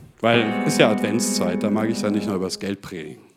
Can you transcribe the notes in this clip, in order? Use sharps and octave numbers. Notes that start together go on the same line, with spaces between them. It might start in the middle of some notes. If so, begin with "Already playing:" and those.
G3 G#3 B3 C4 F#4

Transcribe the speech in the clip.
Weil ist ja Adventszeit, da mag ich dann nicht nur über das Geld predigen.